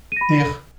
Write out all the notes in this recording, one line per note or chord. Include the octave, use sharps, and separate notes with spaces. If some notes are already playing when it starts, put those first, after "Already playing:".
B5 A#6 D#7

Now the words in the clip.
ter